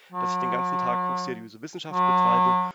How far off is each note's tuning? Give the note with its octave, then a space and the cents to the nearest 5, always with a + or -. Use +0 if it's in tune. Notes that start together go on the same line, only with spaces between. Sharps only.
F#3 -35
F#3 -30